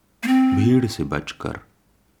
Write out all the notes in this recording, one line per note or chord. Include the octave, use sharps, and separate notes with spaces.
A#3
C4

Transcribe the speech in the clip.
भीड़ से बचकर,